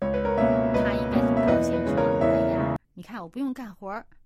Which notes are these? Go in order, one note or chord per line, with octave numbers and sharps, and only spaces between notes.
C#2 C#5
B4
A#4 C#5
B2 A#3 C#4 C#5 E5
C#2 B4 D#5
B2 A#3 C#4
E5
E2 B4 D#5
B4
C#3 G#3 C#4
A#4 C#5
E2 C#5 E5
C#3 G#3